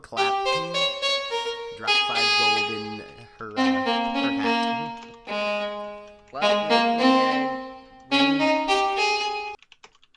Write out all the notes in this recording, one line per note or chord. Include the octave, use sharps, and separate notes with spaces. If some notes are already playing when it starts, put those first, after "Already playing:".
G4
C5
C#5
C#5
A#4
G#4
G#4
C4
A#3
C#4
A#3
G#3
G#3
A#3
C4
C#4
D#4
G4
G#4